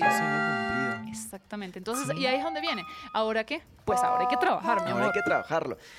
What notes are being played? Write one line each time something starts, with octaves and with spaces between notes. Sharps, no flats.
A3 G4 D5 F5 G#5 F6
D#6
G5
D#6
B3
E4
E5
F5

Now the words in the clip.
es un sueño cumplido. Exactamente. Entonces, Sí. y ahí es donde viene. ¿Ahora qué? Pues ahora hay que trabajar, mi Ahora hay amor. que trabajarlo.